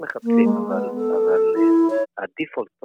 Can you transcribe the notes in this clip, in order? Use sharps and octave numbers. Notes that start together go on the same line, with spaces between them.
A#3
G#3
B3
A4
E4
C#5